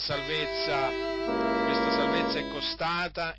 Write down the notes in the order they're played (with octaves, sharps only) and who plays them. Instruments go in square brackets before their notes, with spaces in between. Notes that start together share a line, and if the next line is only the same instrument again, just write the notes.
[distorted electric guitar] E4 [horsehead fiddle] G4 E5
[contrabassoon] C#2 [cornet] A#3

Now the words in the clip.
salvezza, questa salvezza è costata